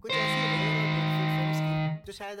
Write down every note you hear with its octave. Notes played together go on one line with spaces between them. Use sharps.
D#3 C5